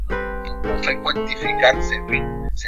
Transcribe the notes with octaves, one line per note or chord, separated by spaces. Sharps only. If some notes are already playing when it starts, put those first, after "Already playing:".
G3 C4 B4
G#2 C4 A4 A#4
A3
D#3 G#4
F3 F4
A#2 C#3